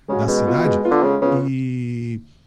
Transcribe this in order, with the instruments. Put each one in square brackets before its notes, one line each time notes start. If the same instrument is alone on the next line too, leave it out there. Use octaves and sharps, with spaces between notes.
[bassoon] C#3 [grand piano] G#3 C#4 F#4
[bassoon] B2 [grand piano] G#3
[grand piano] B3 F4
G#3
B3 F4
[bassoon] D3
[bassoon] C#3 [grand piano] G#3
[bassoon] C#3 [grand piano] B3 F4